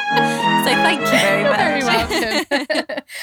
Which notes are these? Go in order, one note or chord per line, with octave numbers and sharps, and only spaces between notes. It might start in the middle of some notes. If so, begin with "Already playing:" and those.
Already playing: G#5
D#3 A#3 C#4
E3 G#3 B3 A#5
E3 G#3 C#4 G#5
D#3 G#3 C#4 E5
D#3 A#3 C#4
D#3 G#3 B3 G5
E3 G#3 B3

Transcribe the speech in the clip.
so thank you very You're much. very welcome.